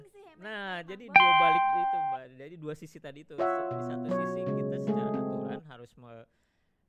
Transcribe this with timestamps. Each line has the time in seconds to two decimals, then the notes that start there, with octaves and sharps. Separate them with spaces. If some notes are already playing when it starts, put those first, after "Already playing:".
1.16 G5 C6
3.38 F4 C#5 E5 F#5
3.71 B2
4.09 F#3 C#5
4.46 C#3 G#3
4.87 G#3 A3 G#4
5.14 C4